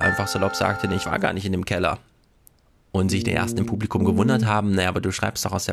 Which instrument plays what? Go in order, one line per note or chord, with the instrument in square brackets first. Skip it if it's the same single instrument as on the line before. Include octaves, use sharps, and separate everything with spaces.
[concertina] C4 A4 F6 [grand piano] A6
[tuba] A#2
A3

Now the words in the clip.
Einfach salopp sagte, ich war gar nicht in dem Keller. Und sich die ersten im Publikum gewundert haben, naja, aber du schreibst doch aus der